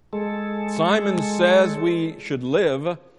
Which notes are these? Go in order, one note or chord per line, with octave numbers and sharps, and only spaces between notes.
G#3 A4